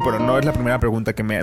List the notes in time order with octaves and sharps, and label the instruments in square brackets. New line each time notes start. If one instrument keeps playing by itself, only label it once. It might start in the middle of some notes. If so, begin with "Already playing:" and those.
Already playing: [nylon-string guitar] F3 [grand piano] A#5
[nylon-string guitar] D#4
D#4